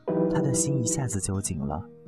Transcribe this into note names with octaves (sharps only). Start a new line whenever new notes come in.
E3 F#3 D#4 E4 G4 B4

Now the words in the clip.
他的心一下子揪紧了。